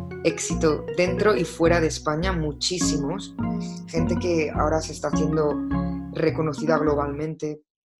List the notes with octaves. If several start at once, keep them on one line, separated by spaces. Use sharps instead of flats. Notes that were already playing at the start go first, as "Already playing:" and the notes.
Already playing: F2 C#3 F3
F#4
G#4
B1 A#2 F3
B4
A#4
B1 A#2 F3 B4
G#4
A#4
B4
B1 B2
B1 B2
G#1 G#2 F3 C#4
G#1 G#2 F3 A#3
G#1 F#2 F3 B3
A#3
B3
G#1 F#2 F3
C#2 C#3 F3 C#4
D#4
C#4
C#2 C#3 F3 C#4
C#2 B2
A#3
B3
C#4
C#2 B2 D#4